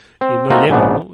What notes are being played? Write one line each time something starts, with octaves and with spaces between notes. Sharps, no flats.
C4
A3 A#3 C4 D#4 F4 F#4
A#1 G#2 C#3 B3 D4 F#5